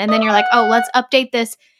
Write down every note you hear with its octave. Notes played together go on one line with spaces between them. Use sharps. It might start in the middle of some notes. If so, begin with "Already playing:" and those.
D#5
E5
D6
G#5
F#5